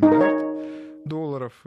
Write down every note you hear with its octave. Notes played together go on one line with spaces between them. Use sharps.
D#4
A#4
C#5